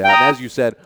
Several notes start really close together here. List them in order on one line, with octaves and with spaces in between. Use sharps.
G5 A#5 D#6